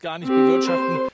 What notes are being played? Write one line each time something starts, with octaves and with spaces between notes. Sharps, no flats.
C4 G4
C5